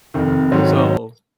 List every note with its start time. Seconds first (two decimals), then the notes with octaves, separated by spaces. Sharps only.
0.14 F1 F2 D#3
0.52 G#2 D#3 F#3